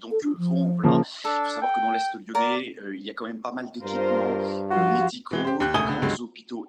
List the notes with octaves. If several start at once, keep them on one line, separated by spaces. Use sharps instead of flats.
A4
D4
F3
C#3 F3 A#3
D4 A4
G5
A#4 D5 F#5
G2 F4 A#4 C5
F3 G3 F4 F#4
B2 E3 G#3
G4 C5
D#2 G4 F#6
E1 C#2 A3 G#5 D#6 G7
C#2 D3
C#2 G2 D3 F#3 G#3